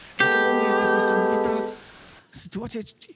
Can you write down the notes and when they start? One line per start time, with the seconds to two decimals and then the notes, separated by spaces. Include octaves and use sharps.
0.20 G#3 B3 G4 A4